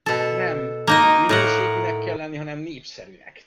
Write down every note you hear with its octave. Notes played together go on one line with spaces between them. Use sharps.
B2 A4
A#3 D#4 D#5
A2 A#4 F#5